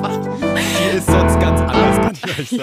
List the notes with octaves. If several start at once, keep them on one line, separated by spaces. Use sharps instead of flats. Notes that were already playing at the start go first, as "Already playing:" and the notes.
Already playing: G2 D3 G3 B3
A4
B4
G1 G2 E3 B3 D5
D5
E1 E2 E3 A3 B4
A1 G2 E3 A4
G4
A4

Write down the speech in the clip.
Warum? Die ist sonst ganz anders, warum, kann ich euch sagen.